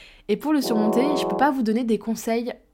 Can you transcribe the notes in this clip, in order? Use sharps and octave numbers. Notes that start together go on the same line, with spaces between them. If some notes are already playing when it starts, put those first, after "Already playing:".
E3 F#3 G#3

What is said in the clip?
Et pour le surmonter, je ne peux pas vous donner des conseils